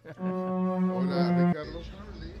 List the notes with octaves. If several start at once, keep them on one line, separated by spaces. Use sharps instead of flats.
F#3
F3